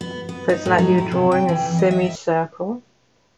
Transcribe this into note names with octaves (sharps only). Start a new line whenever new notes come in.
B3
B3
D#4
A2
F#3
E4
C3
G5
E3
D#5
E5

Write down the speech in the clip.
So it's like you're drawing a semicircle,